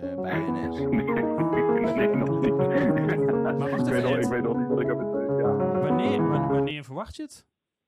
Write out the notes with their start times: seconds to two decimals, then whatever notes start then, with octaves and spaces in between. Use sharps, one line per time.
0.02 C#4
0.18 F#3
0.33 E3
0.48 B3
0.63 E2
0.78 C#3
0.92 G#4
1.09 A#3
1.23 D#4
1.38 E3
1.53 G#4
1.69 A#3
1.84 E4
1.98 G#3
2.13 C#3
2.29 E3
2.43 C#3
2.59 F#3
2.74 C#4
2.88 D#3
3.03 G#3
3.18 C#3
3.33 A#3
3.48 C#3
3.64 C#4
3.78 B2
3.94 C#5
4.09 C#4
4.23 B3
4.39 C#3
4.54 B3
4.70 C#3
4.84 E4
4.99 G#3
5.14 C#4
5.29 C#3
5.44 G#2
5.60 F#3
5.74 F#3
5.90 B3
6.05 G#2
6.19 E3
6.34 C#2
6.50 C#3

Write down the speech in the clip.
bij NS. nee, nee, nog niet. maar wacht ik, even, weet nog, ik weet nog niet wat ik over twee ja. Wanneer, wanneer verwacht je het?